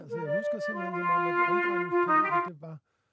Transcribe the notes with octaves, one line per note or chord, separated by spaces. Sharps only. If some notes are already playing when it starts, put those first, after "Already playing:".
A#4
D5
D5
D5
F4
F4
F4
D#4
G4
F4